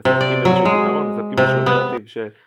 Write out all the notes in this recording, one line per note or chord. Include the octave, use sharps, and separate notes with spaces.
C3
D5
F#3
G#3
C3
B3